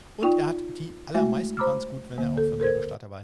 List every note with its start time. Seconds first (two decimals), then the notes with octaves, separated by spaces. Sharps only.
0.22 D#4 F4 D5 G5 C#6
1.14 G#3 A3 E4 F#4 E5 G#5
1.57 C5 A#5 B5 D6 E6 F6
2.18 D2 D3 A#3
2.37 A4
2.60 A4 A#4 C5 G#6